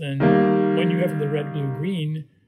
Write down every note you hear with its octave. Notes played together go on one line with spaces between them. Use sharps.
D#3 G3 A#3